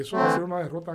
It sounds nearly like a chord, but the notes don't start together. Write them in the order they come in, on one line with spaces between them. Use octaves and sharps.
A3 C4 D3 E3